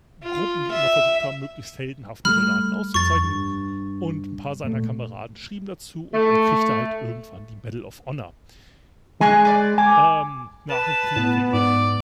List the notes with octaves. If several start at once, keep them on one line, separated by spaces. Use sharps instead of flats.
F4
E5
G3 A3 B5 F6
F2 C#6 A6
G2
A#2 A3
A3
G#3 G#5 C#6 F#6
B4 D5
G#5 D6
B4 A5
A2 B3
G#2 D5